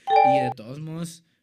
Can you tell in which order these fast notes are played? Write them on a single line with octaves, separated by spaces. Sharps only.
G5 A4 G#5 D5